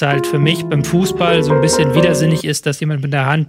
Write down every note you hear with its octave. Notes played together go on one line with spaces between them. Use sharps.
G#3 F4
E3
D2
G3 F#4
A4 B4
E2
A#4 C5
E2
A#4 C5
F#3 C5 D5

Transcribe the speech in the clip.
halt für mich beim Fußball so ein bisschen widersinnig ist, dass jemand mit der Hand